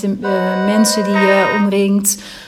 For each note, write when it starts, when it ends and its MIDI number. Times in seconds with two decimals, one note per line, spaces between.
0.24 1.57 71
0.24 1.57 72
0.24 1.64 75
0.24 0.91 78
1.15 1.66 63
1.15 1.63 82